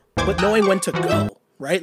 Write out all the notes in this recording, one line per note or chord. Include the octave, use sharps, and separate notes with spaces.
A1 D#2 E3 C5 D6 G#6
G5 G#5 A#5 D#6 E6 F#6
C5 C#6 D6
E3 F3 F#4
G#2 E5 E6 G6